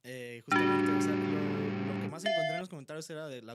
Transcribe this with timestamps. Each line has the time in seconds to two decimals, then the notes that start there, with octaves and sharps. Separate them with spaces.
0.52 A2 G3 D4 F#4
2.26 E5 F5